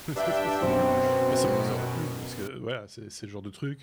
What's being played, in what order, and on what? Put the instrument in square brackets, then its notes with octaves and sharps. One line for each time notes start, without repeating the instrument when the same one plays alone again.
[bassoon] G2 [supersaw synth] D4 E5 G5
[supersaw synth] F#2 B2 [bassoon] C4